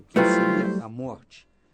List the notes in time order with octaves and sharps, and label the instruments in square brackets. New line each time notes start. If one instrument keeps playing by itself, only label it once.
[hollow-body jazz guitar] F#3 G3 A3 [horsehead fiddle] E4 C5 [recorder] F4 [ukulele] B4 G5